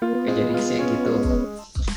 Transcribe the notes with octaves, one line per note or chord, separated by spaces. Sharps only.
A#3 F4
B3
G#3 C4
B3
F4
C#4
G#3
G#3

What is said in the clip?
Jadi sih gitu.